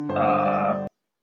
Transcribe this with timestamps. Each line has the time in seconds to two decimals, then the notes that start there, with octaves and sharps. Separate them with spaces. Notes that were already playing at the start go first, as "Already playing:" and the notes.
Already playing: D3
0.09 G1 C5
0.28 G1 C5
0.45 G2 D5
0.64 D5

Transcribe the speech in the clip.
uh,